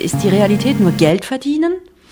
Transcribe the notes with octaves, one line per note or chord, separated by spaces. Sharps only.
G#2 C#3 F#3 A#3